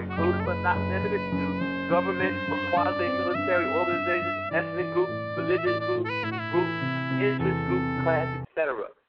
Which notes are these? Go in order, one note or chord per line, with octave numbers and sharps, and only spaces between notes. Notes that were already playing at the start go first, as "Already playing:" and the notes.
Already playing: F#1
F#4
F#1 G4
A4
F#1 B4
F#1
F#1
F#2
F#2 C5
F#2
G2
G2
G2 D5
C4
D5
G2 E5
C4
G2
G2
E3 D5
E3
A2
E3
E5
A2 D5
D5
A2
A4
B4
A2 E4
F#4
E4
E3
C3
C3
E2 A4
C3
C3